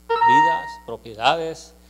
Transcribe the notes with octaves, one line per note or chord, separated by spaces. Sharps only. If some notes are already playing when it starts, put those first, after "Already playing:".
A#4
E6
A#5